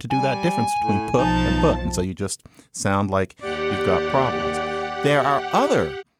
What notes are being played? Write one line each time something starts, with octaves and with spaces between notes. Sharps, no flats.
G3 G#5
A2
B1 F3 D#4 A5
D#2 G4 D5 F#5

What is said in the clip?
to do that difference between p and but. And so you just sound like you've got problems. There are other